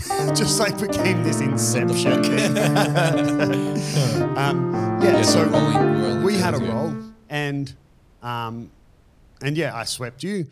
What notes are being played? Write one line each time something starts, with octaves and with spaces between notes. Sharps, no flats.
G4
D3
D#4
G3
G3
D4
A#2 D#4
A3
A#2
F3
A3 D4
A3
D3
D3
D3 D4
G3
D3
D3
F4
C3 D#4
F3
A2
G3 F4
D#4
A3 D4
D3 D#4
G4
A3 F4
A3
A#2
A3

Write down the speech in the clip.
just like became this inception thing. um, yeah, yeah. So, so rolling, rolling we had a ago. roll, and um, and yeah, I swept you.